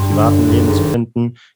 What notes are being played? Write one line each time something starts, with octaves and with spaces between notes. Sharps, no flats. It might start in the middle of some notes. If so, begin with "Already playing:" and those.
Already playing: G2 C6
D3
F#2
G#1
G#1